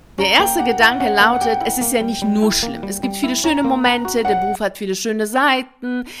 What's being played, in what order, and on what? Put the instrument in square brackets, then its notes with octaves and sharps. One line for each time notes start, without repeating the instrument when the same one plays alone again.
[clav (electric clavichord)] C#4 [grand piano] A#5
[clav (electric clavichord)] A#3 [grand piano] G5
[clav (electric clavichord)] G4 [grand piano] F#5
[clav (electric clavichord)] E4 [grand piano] F#5
[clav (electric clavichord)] C#4 [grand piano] F#5
[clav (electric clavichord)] A#3
[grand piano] F#5
[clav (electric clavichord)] G4 [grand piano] G5
[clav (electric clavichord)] E4
A#3
G3
G3
E4
A#3
G3
G3
E4
[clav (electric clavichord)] C#4 [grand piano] A#5
[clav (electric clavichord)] A#3
[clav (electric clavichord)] B4 [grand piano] A#5
[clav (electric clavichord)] F#4
[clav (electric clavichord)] C#4 [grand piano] F#5